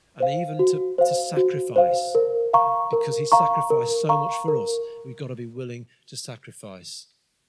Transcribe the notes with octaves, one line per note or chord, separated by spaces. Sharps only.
C5 F5
F#4
C5 F5
F#4
C5 F5
A#4
F5 A#5 C#6
A#4
F5 A#5 C#6
A#4
F5 A#5 C#6
A#4